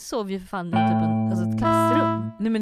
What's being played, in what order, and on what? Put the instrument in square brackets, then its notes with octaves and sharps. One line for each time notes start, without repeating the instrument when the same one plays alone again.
[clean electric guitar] A2 G5
[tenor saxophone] E4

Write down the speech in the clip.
sov ju för fan i typ en, alltså ett klassrum. Nej men